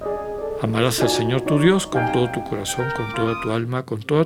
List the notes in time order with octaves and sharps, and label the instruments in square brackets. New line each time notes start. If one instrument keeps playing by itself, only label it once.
[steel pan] G#4 D5 D#5
A4 D5
D#4 F4 F#4 D5 G#5
D#4 C#5 D5
D#4 G4 F5 G5 G#5
[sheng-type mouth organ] G5
A#4
D6
F4
D#6